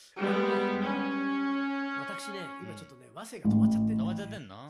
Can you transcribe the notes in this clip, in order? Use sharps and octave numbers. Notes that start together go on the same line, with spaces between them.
G3 G#3 B3
C#4
A1